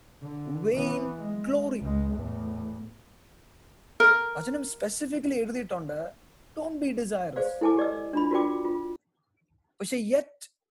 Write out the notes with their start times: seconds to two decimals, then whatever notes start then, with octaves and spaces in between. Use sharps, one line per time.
0.22 D3
0.74 E3 B3
1.18 G#3
1.80 C#2 G#3
2.15 E2 A2
4.00 A#4
7.36 G#4 C5 D5 F5
7.61 E4 A4 G#5 A5 D6
7.77 G4 D5 D#5 E6
8.13 D4 F4 B5
8.31 F4 F#4 A#4 D5 G5 D6
8.65 F4